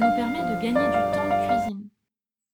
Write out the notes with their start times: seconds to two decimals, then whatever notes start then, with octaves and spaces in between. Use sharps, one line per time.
0.01 G2 F5
0.38 F3
0.75 G1 D5
0.94 F5
1.13 G1 D5
1.31 F5
1.49 F5